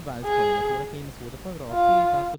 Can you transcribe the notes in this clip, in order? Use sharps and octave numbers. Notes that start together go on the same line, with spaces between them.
G#4
F4